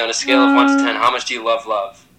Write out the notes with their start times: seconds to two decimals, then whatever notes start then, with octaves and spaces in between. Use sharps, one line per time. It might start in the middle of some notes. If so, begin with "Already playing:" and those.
0.24 C#4